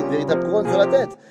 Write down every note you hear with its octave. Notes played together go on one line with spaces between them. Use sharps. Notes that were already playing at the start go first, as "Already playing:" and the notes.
Already playing: C#3 G3 A#3 C#4 F4 G4
C3 F3 A#3
C3 F3 A#3 G#4
G4